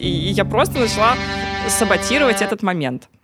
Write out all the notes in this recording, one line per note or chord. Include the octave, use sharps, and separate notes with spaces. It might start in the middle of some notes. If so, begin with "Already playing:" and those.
F#1 C#2 C#4
G3